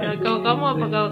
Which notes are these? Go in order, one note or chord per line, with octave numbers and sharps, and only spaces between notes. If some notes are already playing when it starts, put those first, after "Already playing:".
Already playing: F#3 G#4
F#3
D#3
D#3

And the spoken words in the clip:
ya, kalau kamu apa kalau